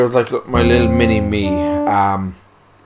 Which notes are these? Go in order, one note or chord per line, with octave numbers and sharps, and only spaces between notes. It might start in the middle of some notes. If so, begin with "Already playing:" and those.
E2 C4
D4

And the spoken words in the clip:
was like my little mini me. Um,